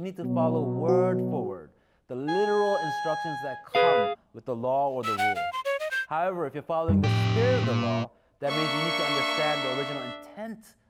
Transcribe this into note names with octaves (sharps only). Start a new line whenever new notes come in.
B2 F#3
F#4
G#5
G#4 B4 F5
E6
F#5
F5
C6
C#5
D#5
G6
F#2 G3
F2 A2 G4
A#2
A#3 D4 E5 C#6